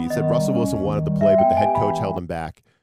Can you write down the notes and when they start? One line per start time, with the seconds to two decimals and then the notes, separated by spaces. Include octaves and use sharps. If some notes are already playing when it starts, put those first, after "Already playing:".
Already playing: B3
0.10 D#3 D#5
0.28 G3
0.48 C#4
0.66 D#2
0.83 D#3
1.02 G3
1.21 G#3 E5
1.38 B3 G5
1.57 G4 G#5
1.74 E3 B5
1.93 G#3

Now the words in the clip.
He said Russell Wilson wanted to play, but the head coach held him back.